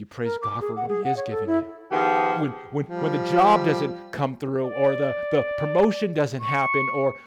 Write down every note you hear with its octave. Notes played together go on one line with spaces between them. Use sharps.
A#4
D6
G#4
F#5
G#4
F#5
C#5
A4
E4
D#3 F3 B3 F4 G4 G#4
F3 G3
D5
C#6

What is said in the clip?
you praise God for what He is giving you? When, when, when the job doesn't come through, or the, the promotion doesn't happen, or